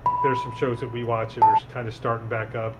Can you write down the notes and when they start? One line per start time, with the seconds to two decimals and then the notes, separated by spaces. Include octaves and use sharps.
0.06 B5
1.42 A5